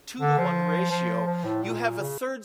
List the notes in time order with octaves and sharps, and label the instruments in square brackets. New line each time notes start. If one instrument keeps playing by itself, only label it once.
[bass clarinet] D3
F3
F3
F3
A2
A#2
C#3